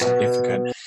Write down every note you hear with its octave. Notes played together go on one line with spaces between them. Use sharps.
B2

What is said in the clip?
significant.